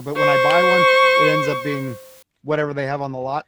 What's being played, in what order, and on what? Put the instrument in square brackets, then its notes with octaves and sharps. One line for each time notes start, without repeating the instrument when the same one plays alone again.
[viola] C5 C#6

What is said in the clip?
But when I buy one, it ends up being whatever they have on the lot.